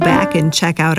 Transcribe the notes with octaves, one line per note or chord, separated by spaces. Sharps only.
F4
C4
D4